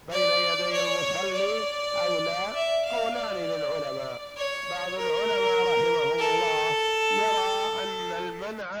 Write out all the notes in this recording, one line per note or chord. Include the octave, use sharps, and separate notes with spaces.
D5
C#5
D5
E5
F5
D5
C#5
A#4
A4